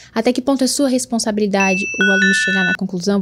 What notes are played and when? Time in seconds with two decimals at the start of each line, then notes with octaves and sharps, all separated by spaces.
1.60 E7
2.01 F#6
2.22 A6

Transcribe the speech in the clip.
Até que ponto é sua responsabilidade o aluno chegar na conclusão?